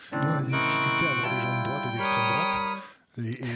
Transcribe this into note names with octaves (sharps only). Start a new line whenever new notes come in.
A2 C#3 E3 C4 D4 D5
C4 E4 A#4 D#5 F#5 C#6 D7
G3 E4 F4 G5 A5
G3 A#4 C#5 B5 D#6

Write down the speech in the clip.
on a des difficultés à avoir des gens de droite et d'extrême droite. Et,